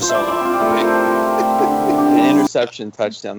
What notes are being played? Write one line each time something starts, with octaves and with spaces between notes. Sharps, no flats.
F3 C5
E5
D5
E4
D5
C4 F4
G4
A3 A4
A#4
F3 C5
E4
G4
C4
A3
D3 G4
D3
D4 G4
G3